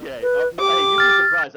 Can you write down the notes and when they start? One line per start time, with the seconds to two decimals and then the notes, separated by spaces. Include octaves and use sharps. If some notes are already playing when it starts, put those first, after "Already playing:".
0.22 B4
0.59 G4 D6
0.98 F6 A6